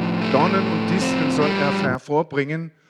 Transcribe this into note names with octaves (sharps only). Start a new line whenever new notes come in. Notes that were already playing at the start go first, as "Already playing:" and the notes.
Already playing: A2 F3
A3
C4
G3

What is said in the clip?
Dornen und Disteln soll er hervorbringen